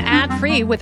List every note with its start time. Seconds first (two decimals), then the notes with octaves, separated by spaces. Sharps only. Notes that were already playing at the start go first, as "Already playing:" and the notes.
Already playing: F2
0.11 D4
0.30 G3 C4
0.49 A#3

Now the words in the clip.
ad free with